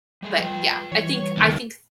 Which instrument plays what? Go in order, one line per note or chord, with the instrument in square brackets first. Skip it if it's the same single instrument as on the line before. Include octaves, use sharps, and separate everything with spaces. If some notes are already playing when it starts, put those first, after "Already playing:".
[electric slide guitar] G3 A3 G#4
[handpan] F3 [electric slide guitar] B4 G5
[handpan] E3 G3 [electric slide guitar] C#5
[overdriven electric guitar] D#2 [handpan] C#3 D#4 [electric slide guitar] G3 A#4